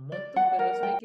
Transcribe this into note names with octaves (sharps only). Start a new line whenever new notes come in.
D5
F#5
A#4
G5